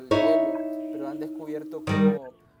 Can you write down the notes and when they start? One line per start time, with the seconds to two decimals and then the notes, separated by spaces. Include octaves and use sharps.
0.11 D#4 E4 C#5
1.87 D#3 G3 A#4